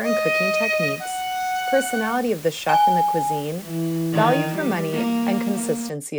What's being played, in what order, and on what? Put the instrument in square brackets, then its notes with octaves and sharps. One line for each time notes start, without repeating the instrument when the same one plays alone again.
[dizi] D#5
F#5
[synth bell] G#5
[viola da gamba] E3
D#3
G3
A#3
A#3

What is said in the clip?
and cooking techniques, personality of the chef in the cuisine, value for money, and consistency